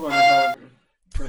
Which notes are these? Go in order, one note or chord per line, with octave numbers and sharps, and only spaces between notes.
F5